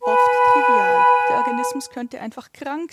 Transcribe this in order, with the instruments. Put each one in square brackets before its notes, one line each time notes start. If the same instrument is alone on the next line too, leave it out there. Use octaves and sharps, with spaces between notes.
[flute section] B4 G#5 B5